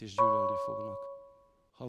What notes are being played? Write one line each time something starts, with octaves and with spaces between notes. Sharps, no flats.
C#5 B5 C#6